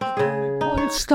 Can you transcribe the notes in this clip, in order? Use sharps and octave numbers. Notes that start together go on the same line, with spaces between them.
C4
C#3 G#4
D#4
C#5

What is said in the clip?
Der Tommy Polster.